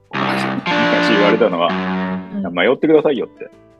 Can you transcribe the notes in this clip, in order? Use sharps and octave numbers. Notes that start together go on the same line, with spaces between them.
C2
F3 D4
F#2